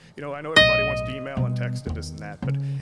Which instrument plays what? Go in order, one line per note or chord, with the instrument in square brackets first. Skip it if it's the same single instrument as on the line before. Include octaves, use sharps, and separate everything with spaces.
[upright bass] B1 A2 [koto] D#5
[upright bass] B2 G3
E2 D#3
C#3